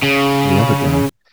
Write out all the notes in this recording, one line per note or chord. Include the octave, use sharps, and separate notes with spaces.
C#3